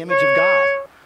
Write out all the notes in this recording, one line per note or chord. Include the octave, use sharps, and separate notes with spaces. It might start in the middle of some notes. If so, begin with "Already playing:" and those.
C#5